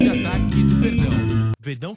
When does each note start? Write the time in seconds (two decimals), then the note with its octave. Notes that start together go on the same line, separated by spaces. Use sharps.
0.01 B3
0.13 G2
0.33 G#1
0.51 C#2
0.70 C#2
0.82 A#3
0.98 F2
1.10 A2
1.29 A2